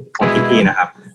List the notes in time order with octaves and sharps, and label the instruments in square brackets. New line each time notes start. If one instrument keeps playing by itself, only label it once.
[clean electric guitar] B2 G#3 B3 E4 G#4